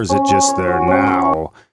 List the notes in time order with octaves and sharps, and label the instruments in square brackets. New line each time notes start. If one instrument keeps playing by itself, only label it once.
[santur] C#4
C#4
C#5
F#4
C#4
C#5